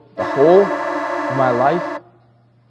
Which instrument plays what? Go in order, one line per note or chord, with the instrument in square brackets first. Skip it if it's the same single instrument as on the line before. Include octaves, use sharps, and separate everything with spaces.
[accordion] D4 D#4 F4 C#5 D5 E5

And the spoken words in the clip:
the whole of my life.